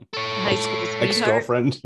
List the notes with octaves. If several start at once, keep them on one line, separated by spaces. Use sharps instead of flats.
A4 C#5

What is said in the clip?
high school sweetheart. Ex-girlfriend.